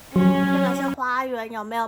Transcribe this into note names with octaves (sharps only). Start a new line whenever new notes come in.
F#3 C#4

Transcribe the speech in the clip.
这个是花园，有没有？